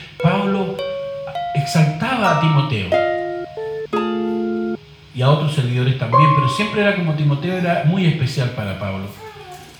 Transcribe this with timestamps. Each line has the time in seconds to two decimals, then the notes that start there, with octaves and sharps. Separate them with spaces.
0.20 B4
0.79 C#5
1.35 F5
2.24 A#5 D6 E6
2.92 F4 D#5 F5
3.57 A4
3.93 A3 F4 G#4 A5
6.12 C#5 C6